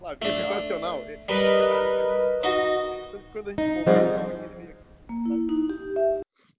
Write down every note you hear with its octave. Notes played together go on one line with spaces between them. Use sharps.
A3 D4
G3 A#4 B4 D#5
D#4 F#4
D#4
G#2 F3 G3 C4
A#3
E4
D#4
G4
E5